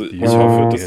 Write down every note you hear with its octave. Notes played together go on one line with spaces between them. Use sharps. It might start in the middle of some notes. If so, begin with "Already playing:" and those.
A#2